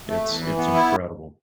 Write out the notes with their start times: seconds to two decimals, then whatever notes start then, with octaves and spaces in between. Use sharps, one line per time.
0.08 A3
0.24 E2
0.41 E3
0.57 B3
0.74 E4